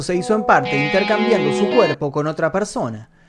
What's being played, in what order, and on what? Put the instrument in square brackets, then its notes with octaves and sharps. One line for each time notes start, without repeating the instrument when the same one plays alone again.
[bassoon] B3
[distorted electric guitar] G#3
[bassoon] B2
[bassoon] D#4 [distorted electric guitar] F4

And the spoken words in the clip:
se hizo en parte intercambiando su cuerpo con otra persona,